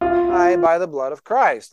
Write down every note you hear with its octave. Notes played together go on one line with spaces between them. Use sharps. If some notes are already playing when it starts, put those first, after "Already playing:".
F4
F4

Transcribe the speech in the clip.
nigh by the blood of Christ.